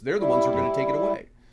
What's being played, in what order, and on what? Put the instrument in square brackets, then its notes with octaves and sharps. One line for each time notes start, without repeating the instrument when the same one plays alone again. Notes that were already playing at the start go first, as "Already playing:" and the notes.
[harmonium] G3 E4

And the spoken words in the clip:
They're the ones who are going to take it away.